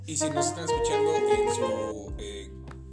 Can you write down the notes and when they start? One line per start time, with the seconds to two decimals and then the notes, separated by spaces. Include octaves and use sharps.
0.21 D#4
0.36 F4
0.68 A#4
0.92 G#4
1.14 G#4
1.30 G#4
1.46 A#4
1.61 C5